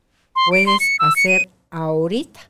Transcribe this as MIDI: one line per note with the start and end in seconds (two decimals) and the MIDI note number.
0.36 0.51 84
0.52 0.64 98
0.66 0.77 84
0.80 0.96 97
0.99 1.16 88
1.16 1.28 97
1.28 1.42 99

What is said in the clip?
puedes hacer ahorita